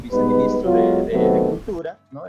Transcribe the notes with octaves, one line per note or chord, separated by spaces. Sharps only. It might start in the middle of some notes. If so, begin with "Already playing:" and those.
G3 G#3 B3 D#4 B4
F#3 G#3 B3 F4
C3 D#3 F#3 A3 B3 C4